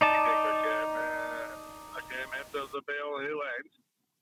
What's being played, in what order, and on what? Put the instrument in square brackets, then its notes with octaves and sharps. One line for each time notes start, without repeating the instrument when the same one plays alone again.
[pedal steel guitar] D#4 D5 A5